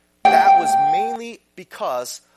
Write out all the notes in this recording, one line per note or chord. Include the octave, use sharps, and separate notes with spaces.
G5